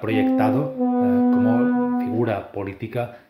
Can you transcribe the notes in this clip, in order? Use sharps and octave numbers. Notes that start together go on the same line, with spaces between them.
C4
B3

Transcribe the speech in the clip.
proyectado eh, como figura política